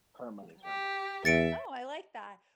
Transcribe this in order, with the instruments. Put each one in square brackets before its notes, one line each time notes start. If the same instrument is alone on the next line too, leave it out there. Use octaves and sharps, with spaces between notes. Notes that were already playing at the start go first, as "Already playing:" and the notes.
[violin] G4
[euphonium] E2 [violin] E5 [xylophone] A6 C#7 D7